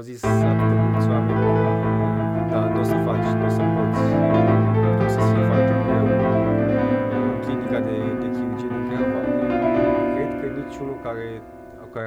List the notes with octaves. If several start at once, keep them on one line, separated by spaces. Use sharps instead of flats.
A2 G4
E3
A2
E3
A2
E3
A2 G4
B4
A4
E3
B4
E3
A2 G4
E3
E3
E3 F4
E4
A2
F4
A2 G4
E3 G4
A2
F4
A2
A2 G4
E3
A2
A2 C4
E3 D4
E4
A2 F4
A2 G4
A2
A4
F3
F3 G4
A2
F3
F3 C4
F3
C4
A2
F3 C4
G4
A2
E4
A2 D4
B2 D4
C4
B2 B3
C4
B2
B2 B3
B2
B2
B2 C4
B2
B2
B2
B2
B2
B2 B3
B2
C4
B2
B2 D4
B2
F4
B2 E4
B2 D4
E4
B2